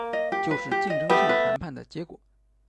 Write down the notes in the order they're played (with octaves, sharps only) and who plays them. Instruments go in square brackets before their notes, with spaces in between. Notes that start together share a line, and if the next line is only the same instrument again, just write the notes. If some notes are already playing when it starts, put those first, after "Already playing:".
Already playing: [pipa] A#3
[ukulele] D#5
G4
B4
G4
D#5
[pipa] A3 B3 [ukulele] G4
[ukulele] B4